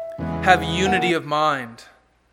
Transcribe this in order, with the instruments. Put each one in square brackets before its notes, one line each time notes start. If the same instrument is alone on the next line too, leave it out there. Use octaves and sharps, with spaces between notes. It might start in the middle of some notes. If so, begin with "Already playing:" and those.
Already playing: [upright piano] E5
[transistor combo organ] E2 C#3 E3 G#3 B3
[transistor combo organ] C#3 E3 A#3 [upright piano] F#5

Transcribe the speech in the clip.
have unity of mind,